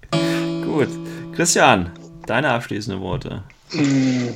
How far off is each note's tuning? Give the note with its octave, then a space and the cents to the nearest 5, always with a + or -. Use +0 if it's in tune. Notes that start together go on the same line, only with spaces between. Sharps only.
E3 +15 C#4 +30